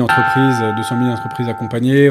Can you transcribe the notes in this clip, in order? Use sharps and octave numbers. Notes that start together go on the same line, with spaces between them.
G5 A5 E6 F6 G6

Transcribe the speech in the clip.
entreprises, 200 000 entreprises accompagnées.